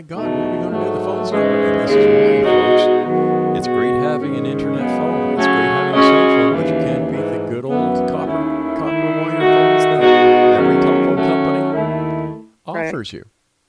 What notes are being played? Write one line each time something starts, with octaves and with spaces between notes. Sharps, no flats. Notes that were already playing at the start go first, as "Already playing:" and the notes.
E2 B2 A3 D#4
G#2 F#3 A3
G#2 E3 G#3 C#4
D#2 C#3 G#3
B2 G#3 D#4 F#4
F#2 D#3 G#3 B3 F#4
B2 G#3 B3 F#4
G#2 D#3 G#3 C#4
F#2 C#3 G#3 B3
C#3 F#3 A3 C#4
C#3 G#3 C#4 F#4
D#2 C#3 E3
G#2 E3 A3
F#2 E3 B3
D#2 D#3 A3 C#4 E4
D#3 A3 E4
D#3 A3 D#4 F#4
B2 G#3 D#4 F#4
E2 D#3 F#3 C#4
D#3 F#3 A3 C#4
D#2 D#3 A3 E4